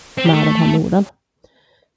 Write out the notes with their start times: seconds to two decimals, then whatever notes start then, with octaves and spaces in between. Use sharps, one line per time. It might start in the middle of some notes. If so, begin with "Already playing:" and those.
0.18 C4
0.26 G4
0.34 A3